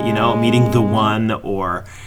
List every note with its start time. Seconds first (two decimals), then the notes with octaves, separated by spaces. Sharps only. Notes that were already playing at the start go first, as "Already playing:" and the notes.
Already playing: C2 C3 G3 G#3 A#3
0.45 C3 G3 A#3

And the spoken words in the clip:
You know, meeting the one or